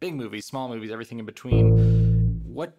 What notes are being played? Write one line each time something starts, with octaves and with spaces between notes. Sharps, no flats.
A1